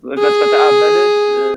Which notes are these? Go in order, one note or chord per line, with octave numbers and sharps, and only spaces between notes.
G#4